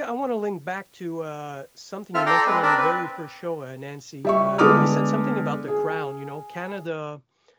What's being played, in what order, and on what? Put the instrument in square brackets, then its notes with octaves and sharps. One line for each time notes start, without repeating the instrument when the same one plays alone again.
[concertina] C4 F4 A4 E5 F6
A4 D5 G5 A#5 C6 D6
G#3 C4 B4
C4 D4 A#4 D5 A5 B5
C4 B4
[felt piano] G3 E5 C#6
D3 G#3 B3 D6 D#6 F6
G#4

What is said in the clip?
I want to link back to uh, something you mentioned on the very first show, uh, Nancy. Uh, you said something about the crown. You know, Canada,